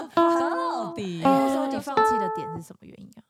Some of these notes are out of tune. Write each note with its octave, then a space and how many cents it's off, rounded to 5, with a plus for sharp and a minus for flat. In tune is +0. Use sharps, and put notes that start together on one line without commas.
E4 +35
C#4 -40
A4 -10